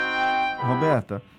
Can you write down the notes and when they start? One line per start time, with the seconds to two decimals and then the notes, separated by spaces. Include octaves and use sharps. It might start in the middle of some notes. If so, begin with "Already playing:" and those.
Already playing: C4 D#4 F#4 G5
0.59 G3 B3 E4 G4 B5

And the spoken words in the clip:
Roberta,